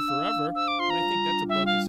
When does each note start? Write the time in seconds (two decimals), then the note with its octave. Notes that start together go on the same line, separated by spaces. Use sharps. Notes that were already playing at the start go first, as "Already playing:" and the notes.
Already playing: D4 E6
0.08 F5
0.32 F5
0.55 C5 E6
0.68 D6
0.79 F4 C6
0.90 A#5
1.03 G3
1.27 D4
1.49 G3 E5
1.66 F5